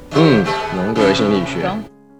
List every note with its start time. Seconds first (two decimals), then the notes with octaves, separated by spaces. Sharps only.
0.11 D3 F3 G4
0.44 G3 G#3 B3
0.95 A2 C3 E3